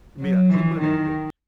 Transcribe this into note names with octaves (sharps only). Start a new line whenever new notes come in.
F#3
E3
D#3